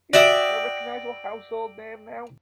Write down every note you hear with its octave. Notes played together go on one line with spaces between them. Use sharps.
F#4 D5 E5 G5 D#6